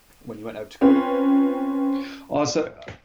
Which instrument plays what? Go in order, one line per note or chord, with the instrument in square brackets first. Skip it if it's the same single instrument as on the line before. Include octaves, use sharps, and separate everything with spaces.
[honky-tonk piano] C4 C#4 F4 B4